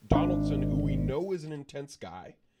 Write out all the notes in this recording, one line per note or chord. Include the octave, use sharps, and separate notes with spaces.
G#1 D4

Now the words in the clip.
Donaldson, who we know is an intense guy,